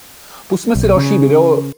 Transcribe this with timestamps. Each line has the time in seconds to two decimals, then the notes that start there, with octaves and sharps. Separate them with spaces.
0.75 B1
0.96 C#3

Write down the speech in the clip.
Pusme si další video,